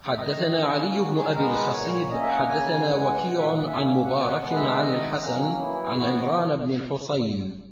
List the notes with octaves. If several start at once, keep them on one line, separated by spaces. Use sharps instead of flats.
E5
D#3 D#5
A#3 C#4
D#3 F#4
G#4
G#3 B3 A#4
B4
A#2 C#5
C#5
A#3 C#4 D#5
E5
F#5
C#3 G#5
E3 G#3 C#4 F#5
A#2 F#5
E5
F#5
F#5
A#3 C#4 E5
B2 F#5
F#5
G#3 B3
E5
D#3 D#5
F#3 A#3 C#4
E3 E4
G#4
B3 F#4
F#4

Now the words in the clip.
حدثنا علي بن أبي الخصيب حدثنا وكيع عن مبارك عن الحسن عن عمران بن الحصين